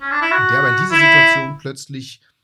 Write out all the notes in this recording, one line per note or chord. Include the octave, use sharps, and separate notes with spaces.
C#4
D4
E4
F#4
E4